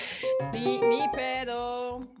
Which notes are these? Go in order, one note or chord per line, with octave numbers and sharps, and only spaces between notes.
C5
C#3
D#3
G4
A#4
G#5
D#5